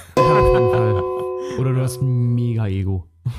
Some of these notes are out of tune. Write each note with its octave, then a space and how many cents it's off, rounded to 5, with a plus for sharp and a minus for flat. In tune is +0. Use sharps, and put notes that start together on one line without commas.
F#4 +0 C5 -45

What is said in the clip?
ja, auf jeden Fall. Oder du hast ein mega Ego.